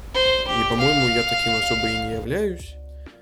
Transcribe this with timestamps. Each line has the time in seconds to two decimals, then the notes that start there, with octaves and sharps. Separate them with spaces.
0.14 C5
0.48 G4
0.80 F5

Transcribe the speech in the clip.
И, по-моему, я таким особо и не являюсь.